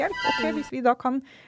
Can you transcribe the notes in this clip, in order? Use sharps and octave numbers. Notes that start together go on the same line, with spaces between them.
A5 B5 F6 G6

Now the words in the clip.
hjelp. Ok, Mm. Hvis vi da kan,